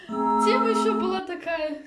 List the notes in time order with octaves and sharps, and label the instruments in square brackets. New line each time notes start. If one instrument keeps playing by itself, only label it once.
[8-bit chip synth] A3 C4 [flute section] G#4 A#5 E6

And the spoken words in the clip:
Тема еще была такая.